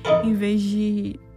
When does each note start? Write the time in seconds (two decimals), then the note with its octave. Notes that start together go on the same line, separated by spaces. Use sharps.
0.05 D#4 E4 A4 A#4